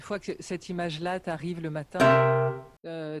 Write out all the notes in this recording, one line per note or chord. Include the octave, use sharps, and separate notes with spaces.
C3 A#4 E5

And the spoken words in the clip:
fois que cette image-là t'arrive le matin, euh,